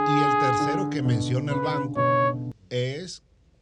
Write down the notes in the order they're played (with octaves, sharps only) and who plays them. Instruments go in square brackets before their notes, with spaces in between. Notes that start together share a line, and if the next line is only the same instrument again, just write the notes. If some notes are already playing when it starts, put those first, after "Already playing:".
Already playing: [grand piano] D3 [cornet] G#4
[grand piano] D3
B2
[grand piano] C#3 [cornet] B4
[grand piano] D3
[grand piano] B2 [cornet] C#5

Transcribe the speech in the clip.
y el tercero que menciona el banco es